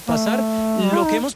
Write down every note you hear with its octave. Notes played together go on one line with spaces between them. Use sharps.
A#3
A3
G3
F4
D#4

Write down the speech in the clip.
pasar. Lo que hemos